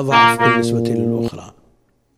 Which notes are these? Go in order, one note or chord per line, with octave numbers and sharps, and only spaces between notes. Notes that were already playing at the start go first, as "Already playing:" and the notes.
A#2 A#3
A#2 A#3